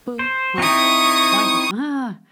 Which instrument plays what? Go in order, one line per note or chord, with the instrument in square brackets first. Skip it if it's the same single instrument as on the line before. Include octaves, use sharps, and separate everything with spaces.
[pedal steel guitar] C5
[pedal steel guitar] C4 D#4 E4 [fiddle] C#6 D#6